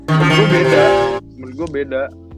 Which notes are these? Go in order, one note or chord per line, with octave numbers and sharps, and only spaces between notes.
D#3
F3
D#3
C3
C3
A#2